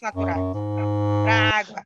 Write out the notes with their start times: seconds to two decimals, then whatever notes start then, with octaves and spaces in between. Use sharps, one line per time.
0.15 F#2
0.34 F#2
0.54 G#2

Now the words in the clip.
naturais, para água.